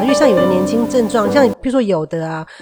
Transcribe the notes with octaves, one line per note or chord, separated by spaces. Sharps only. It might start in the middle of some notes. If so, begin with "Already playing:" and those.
Already playing: G2 D3 G#3 G5 G#5
D5
C5
G2 D3 G3 C4 D5
G#2 G3 B3